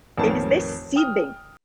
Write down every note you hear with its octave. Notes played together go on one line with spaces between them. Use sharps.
A1 F2 D#3 C4 C#5 A5
G5 D#6 F6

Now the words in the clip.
Eles decidem